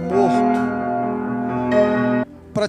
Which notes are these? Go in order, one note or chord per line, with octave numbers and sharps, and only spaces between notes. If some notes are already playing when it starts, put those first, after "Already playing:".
Already playing: B3 F5
B2
G#3 F5
B2
B2
G#3
B2
B2
G#3 D#5
B2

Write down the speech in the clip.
morto, para